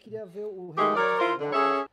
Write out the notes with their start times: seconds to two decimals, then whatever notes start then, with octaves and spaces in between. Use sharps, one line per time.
0.78 D#3 G#3 A3 G4 G#4
0.95 F#3 A#4 C#5 D5
1.19 E4 F4 A#4 C5
1.40 D3
1.53 C#4 G#4 A4 C#5 E5